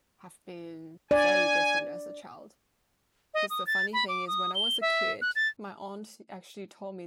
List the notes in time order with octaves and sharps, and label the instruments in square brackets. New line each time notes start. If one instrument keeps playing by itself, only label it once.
[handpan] D5 [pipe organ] G#5
[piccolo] D#5
D#6
A6
B5
D6
D#6
G7
E5
F#6
A6